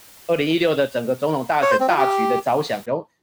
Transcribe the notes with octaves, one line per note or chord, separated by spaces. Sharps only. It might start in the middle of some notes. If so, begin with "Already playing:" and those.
C#5
C5
C4
F4
G4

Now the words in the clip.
二零一六的整个总统大选大局的着想，从